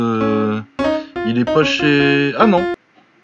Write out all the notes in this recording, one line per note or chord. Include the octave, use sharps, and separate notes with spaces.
C#4
C#4
D#4
F4
D#4
C#4
F4
F4
F4
F4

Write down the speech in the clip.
euh, il est pas chez... Ah non